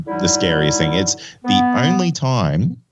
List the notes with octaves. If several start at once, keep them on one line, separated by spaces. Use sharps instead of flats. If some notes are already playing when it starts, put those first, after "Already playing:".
D3 F#3 G3 D#4 E4
B3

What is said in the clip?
the scariest thing. It's the only time